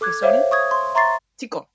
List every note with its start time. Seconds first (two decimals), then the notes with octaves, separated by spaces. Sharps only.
0.01 A4 D6 F#6 G#6
0.22 C5 C#5 E5 F5
0.51 C#6 D#6 G#6
0.71 C6
0.95 E5 A#5 C6 C#6 A6 C7